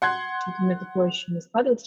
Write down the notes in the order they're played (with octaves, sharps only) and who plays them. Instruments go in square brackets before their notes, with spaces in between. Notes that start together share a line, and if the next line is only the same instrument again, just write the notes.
[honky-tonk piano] F#5 C6 F#6 G#6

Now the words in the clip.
Вот у меня такое ощущение складывается,